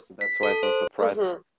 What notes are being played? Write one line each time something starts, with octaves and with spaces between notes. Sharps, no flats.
B6
A4
C5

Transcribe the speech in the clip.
so that's why it's no surprise mm-hmm